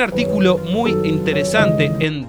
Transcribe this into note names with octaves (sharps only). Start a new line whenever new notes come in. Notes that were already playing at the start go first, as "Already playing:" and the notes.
F#2 D#3 F#3 B4
C#5
B4
F#2 D#3 F#3 A4
C#5
D#2 C#3 E3 G#3 D#5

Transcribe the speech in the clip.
artículo muy interesante en